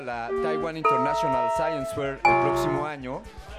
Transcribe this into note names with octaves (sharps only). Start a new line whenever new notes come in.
A#3 G4
A4 E5 A#5
C3 F#3 F4 C#5 G#5